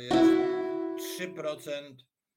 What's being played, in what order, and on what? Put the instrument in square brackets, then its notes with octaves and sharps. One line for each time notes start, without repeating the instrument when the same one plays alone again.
[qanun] E4 F#4